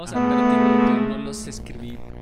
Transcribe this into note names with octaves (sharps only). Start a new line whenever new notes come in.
G#3 A3 B3